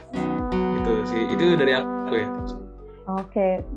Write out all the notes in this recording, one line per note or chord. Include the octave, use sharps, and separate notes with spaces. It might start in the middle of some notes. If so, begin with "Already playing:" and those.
D#3 F#3 B3 C#4
F#3
G3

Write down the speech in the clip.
Itu sih itu dari aku ya Oke,